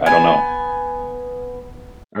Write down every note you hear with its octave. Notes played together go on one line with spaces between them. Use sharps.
B3 G#5